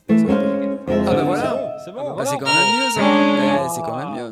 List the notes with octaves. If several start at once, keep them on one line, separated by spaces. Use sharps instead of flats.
E3 A3
G#3 C#4 A4 C5 F5
F2 F3 G#3 E5
D3
D#5 E5
A#4 F6
G#3 C#4 D4